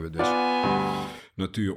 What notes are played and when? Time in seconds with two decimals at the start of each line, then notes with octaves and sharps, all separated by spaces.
0.19 B3 F4 D5 F#5 G#5
0.63 D2 G2